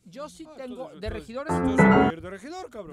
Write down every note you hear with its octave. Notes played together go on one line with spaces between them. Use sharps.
F2
C4
C2 A4 B4 G#5 B6
E1 A3 C#4 G#4 F#5 F6